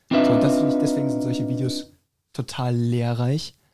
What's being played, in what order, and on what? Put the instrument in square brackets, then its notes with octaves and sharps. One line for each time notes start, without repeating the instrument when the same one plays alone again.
[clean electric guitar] C4 D4 D#4 F4 B4 E5